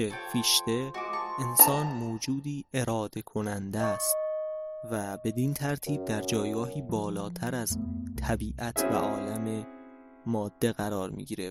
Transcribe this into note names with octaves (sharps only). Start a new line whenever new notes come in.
F3 A4 C#5 G5
G#3 F4 F#4 G#4 D6
A5 C#6
A5 A#5
D#5 C#6
F#2
F3
F2 A3 B3
C2
C4 C#4 E4 F#4 G#4 E5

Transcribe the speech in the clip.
فیشته انسان موجودی اراده کننده است. و بدین ترتیب در جایگاهی بالاتر از طبیعت و عالم ماده قرار می‌گیره